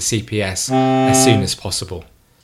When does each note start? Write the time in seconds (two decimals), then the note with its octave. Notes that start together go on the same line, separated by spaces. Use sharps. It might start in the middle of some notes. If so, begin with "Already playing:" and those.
0.70 C3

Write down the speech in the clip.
CPS as soon as possible.